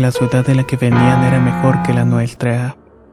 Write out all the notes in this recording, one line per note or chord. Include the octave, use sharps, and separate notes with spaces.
A#4 B4
A#1 E2 F3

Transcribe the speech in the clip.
la ciudad de la que venían era mejor que la nuestra,